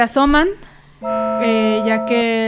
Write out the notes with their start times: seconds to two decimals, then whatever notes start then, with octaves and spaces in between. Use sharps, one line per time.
1.01 A3 C5 E5 A#5 E6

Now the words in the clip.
asoman eh, ya que